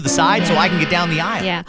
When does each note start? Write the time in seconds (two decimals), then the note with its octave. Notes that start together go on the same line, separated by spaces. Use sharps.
0.05 F3 C#4 D4
0.40 G#3 C4 B4